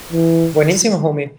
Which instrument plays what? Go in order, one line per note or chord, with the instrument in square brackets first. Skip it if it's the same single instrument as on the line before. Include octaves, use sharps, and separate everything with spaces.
[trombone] E3